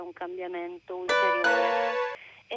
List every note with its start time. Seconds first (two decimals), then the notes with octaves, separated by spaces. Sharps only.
1.09 B4 D5
1.44 A#3 B4 C#5 A5 F#6